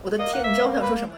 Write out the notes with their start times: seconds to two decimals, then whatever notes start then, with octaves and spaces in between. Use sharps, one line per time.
0.19 A#3 D#5
0.33 F#5
0.44 E5
0.83 B4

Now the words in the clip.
我的天，你知道我想说什么？